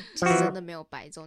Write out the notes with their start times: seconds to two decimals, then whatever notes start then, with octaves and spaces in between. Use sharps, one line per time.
0.22 F3
0.26 F#4
0.30 E3